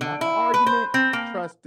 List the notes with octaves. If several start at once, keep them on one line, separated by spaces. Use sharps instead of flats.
D3
E4
B4
C5
C4
A#3